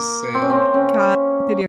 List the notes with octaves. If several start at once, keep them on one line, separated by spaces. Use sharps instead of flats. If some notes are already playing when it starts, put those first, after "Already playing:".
Already playing: A#3
C4
C#4
C4
C#4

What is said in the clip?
céu. Cara, não teria